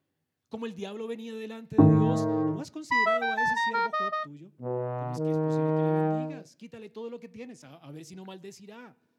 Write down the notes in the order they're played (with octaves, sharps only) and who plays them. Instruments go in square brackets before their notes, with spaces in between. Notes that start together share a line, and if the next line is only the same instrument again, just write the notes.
[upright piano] A2 D#3
[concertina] B5
E5
G5
A5
A#5
A#4
D#5
D#5
[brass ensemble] B2
D#3